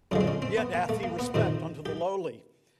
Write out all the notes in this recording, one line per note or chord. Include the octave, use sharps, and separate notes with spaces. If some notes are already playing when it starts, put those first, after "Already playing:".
F#2 D3 F3 G#3 C#4
C4
C#4
C4
B3
A#3
A3
A#3
B3
F2 C3 D#3 C4
G4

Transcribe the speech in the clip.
yet hath he respect unto the lowly,